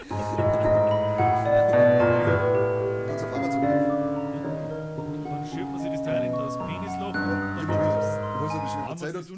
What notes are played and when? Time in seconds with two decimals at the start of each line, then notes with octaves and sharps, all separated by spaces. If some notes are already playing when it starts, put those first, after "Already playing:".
0.11 G#2 G#5
0.38 A2 D#5
0.65 G#2 D#5
0.91 B5
1.18 A2 F#5
1.46 D5
1.73 B2 D5
2.00 A#2 A5
2.27 A2 B4
2.55 G4
2.81 G4
3.09 E5
3.35 C#3 F5
3.62 D3 D5
3.90 D6
4.16 A#5
4.43 D#3 C#5
4.71 A#4
4.98 D3 A#5
5.25 D3 F#5
5.52 C#3 G#5
5.80 D#5
6.06 B2 D#5
6.33 C#6
6.60 F#2 A#5
6.87 F#5
7.14 G2 F#6
7.42 D#6
7.69 G#2 D#5
7.97 A#4
8.23 C6
8.50 G#5